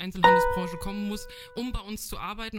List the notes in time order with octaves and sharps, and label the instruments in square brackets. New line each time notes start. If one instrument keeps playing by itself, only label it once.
[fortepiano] B4 [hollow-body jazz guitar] A#5